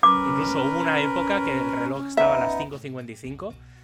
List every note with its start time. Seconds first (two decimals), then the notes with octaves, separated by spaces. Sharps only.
0.03 C#4 A#4 B4 D6
2.17 B3 D#4 E5